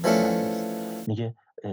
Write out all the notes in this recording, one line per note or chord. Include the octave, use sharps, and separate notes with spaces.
E3 F3 A3 C#4 D4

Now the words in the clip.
مال من نیست. میگه